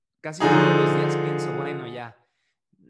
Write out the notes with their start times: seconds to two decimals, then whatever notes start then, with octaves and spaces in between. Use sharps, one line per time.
0.40 D3 F3 D#4 G#4